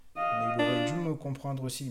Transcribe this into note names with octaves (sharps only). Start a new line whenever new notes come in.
D#5 F5
D4 F4